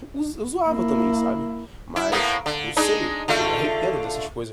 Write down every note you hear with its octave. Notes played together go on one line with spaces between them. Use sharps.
A#3 E4
E4
A2 A#3 B3
D3
G#3 D4 D#4
D3 A3 F4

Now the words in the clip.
eu zoava também, sabe? Mas eu sei, eu, me arrependo dessas coisas,